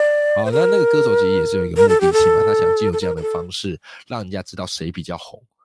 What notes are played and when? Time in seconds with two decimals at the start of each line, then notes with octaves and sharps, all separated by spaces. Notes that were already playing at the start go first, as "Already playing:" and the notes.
Already playing: D5
0.45 C5
0.52 A#4
1.77 A#4
1.89 A4
2.01 G4
2.13 A4
2.93 A4
3.01 A#4
3.17 A#4
3.21 A4